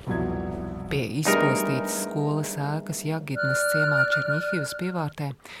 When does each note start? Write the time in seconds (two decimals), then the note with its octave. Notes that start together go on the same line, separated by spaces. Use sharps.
0.06 C2 F2 B2 F#3 E4 G#6
1.25 E2 G3 A3 D4 D#4 A#4
3.35 D5 F6 F#6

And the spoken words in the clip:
Pie izpostītas skolas ēkas Jagidnes ciemā Černihivas pievārtē